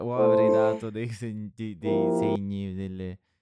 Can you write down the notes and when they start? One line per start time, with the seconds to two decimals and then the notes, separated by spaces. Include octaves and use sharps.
0.15 A3 E4 A4 C5
1.84 F3 A#3 E4 G4 A#4